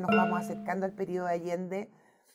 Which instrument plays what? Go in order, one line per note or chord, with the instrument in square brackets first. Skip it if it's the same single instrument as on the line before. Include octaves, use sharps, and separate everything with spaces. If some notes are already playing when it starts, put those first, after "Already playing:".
[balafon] G#3 A4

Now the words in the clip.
nos vamos acercando al periodo de Allende,